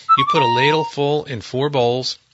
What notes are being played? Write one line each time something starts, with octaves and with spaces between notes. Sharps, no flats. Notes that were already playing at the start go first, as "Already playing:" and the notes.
E6
C#6
D6
A#5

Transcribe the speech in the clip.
you put a ladle full in four bowls,